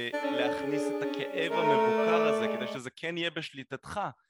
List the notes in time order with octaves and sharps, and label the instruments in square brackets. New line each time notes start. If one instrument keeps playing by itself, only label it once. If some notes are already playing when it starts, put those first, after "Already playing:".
[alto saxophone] D4 [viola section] A4
[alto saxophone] C#4
D4
D4
[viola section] G#4
[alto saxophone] C#4
[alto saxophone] A3 [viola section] A#4
[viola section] D5
[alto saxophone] G#3